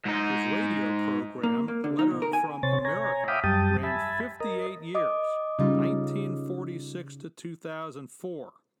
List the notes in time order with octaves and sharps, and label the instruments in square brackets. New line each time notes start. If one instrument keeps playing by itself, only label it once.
[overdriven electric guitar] G#2 D#4
[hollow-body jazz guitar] A#3
A#3
D3
D#4
B2
A#4
G#5
[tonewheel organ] C3 C5 C#5 A6
C#5 G#5 A#5
E5 F5 G5 B5 D6 D#6
F#2 G3 G5 A5 D#6
E5 G#5 A5 B5
A#4 D#5
[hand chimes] D#5 D6 D#6
[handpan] C#3 [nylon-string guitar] G3 D#4 F4